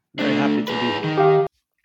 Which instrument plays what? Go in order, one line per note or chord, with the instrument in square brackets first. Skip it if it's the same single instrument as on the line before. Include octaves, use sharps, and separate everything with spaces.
[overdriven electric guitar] A3 D4
G#4 B4
D#3
[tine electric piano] G4 F5